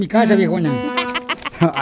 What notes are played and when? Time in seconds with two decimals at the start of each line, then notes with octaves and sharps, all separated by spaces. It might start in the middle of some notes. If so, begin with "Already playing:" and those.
0.13 A3
0.67 B3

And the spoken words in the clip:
mi casa, viejona.